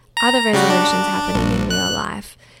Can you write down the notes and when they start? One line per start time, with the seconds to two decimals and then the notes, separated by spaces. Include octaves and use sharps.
0.17 A#5
0.53 C#3 G3 F#4
0.70 D4
1.35 A#1
1.70 F#6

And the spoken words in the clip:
other resolutions happening in real life,